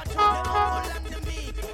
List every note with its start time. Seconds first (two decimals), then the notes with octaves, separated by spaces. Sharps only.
0.18 B3 F#4 G#4
0.52 G#4